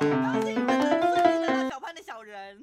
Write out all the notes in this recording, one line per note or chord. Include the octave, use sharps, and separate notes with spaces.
D3
C3
A3
B3
C4
D4
E4
F4
F4
E4
C4